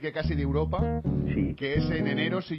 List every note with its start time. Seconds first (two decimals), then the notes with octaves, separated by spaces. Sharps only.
0.24 D#2
0.79 D#2 A#3
1.05 D1 D2 C#3 F#3
1.75 F1 D#3 B3
1.99 B2 G#3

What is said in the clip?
que casi de Europa. Sí. Que es en enero, si